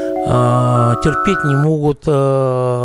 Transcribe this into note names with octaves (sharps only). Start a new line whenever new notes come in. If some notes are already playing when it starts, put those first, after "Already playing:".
Already playing: D#4 F#4 C#5 E5
F#5
C#6
D#6
E6
F#6
E6
F#6